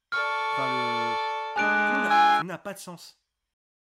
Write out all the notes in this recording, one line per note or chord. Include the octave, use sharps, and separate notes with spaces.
A4 D5 C#6 F6
G#3 D4 G#5 F#6 D7
F4 G5 G#5 E6